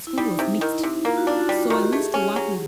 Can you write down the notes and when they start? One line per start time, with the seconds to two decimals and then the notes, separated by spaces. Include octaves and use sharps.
0.07 E4
0.18 G3 D#4
0.39 C3
0.61 D#3 E4
0.83 C3
1.05 A#3 F4
1.18 F#4
1.27 D4 F4
1.48 G3 F#4
1.70 D#3 F#4
1.83 G4
1.92 A3 G#4
2.14 C#4
2.36 F#3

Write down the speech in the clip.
school was mixed so i used to work with